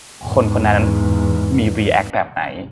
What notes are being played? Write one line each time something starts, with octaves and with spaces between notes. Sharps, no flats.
E2 G#2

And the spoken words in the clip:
คนคนนั้น มี react แบบไหน